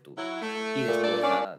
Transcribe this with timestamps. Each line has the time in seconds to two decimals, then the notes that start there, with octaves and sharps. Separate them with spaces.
0.17 F#3 E4
0.42 A3
0.88 A#2
1.04 D4 A4 D5
1.23 D3 C#4 D5